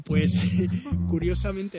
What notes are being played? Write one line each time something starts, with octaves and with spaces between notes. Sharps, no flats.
F#2 A2 F3 F#3
F2 E3
B1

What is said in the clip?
pues curiosamente